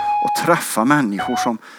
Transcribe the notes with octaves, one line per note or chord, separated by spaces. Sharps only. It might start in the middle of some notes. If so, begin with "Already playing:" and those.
Already playing: G#5
F#5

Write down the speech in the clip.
att träffa människor som